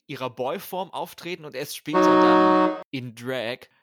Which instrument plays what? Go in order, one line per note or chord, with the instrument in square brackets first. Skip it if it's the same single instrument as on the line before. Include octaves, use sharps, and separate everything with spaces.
[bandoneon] F#3 D#4 F#4